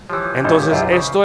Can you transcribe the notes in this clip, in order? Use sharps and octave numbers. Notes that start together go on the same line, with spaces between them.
E3 F3 G4 C#5
G#1
B1 F#2 E4 F4
C#3